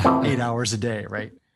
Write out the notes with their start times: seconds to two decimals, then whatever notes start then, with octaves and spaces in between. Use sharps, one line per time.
0.05 F2 A2 C3 E3 F3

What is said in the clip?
eight hours a day, right?